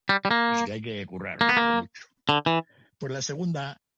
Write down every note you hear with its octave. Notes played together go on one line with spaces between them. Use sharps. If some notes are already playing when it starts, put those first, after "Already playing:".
G3
G3
A#3
A#3
B3
A#3
D3
E3